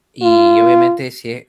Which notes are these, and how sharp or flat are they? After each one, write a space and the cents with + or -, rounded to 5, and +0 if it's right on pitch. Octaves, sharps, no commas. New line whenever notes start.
F4 -25